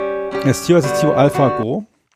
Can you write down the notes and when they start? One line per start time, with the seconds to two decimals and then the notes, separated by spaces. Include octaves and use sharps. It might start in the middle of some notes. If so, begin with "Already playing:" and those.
Already playing: G3 C#4 G4
0.31 G3 C#4 G4
0.83 D3 G3 B3 F#4
1.33 D3 G3 B3 F#4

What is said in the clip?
es Estio eh, ehm, eh, estas eh, tiu AlphaGo,